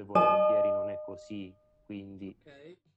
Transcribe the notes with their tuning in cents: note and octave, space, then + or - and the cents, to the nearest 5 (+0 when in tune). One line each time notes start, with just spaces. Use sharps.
D#5 -35 A5 -40